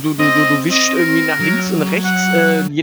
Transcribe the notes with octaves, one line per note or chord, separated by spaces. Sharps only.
C4 D#5
D#5
A#4
F#3
F#5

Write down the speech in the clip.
du, du, du wischst irgendwie nach links und rechts, äh, je